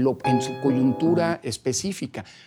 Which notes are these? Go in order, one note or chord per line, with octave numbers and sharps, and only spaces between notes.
C3 G#5
E3 B3 D4
A2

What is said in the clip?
en su coyuntura específica.